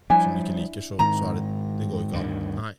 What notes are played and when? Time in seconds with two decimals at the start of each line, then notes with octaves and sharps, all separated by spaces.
0.10 F3 G3 D4 E4 G#5
0.99 G#2 D#3 A#5
2.13 D2 G2 D#3